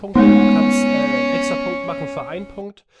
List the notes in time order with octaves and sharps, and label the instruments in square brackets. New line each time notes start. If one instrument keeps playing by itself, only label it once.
[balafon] G#3 A3 D#4 [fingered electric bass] B3 [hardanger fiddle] C#4